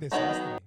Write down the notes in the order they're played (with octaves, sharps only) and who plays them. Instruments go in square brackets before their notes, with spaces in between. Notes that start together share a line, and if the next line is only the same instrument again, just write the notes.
[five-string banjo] D#3 F#3 B3 D#4